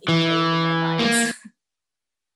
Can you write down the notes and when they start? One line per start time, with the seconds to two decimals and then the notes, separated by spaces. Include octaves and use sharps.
0.08 E3
0.99 A#3